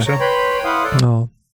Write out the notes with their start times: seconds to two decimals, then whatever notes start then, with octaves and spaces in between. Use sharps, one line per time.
0.06 C#5 A#5
0.20 B4 C#5 G5 B5 C6
0.65 E4 F5 F#5 C6 D#6
0.84 A4 D5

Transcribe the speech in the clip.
också? Ja.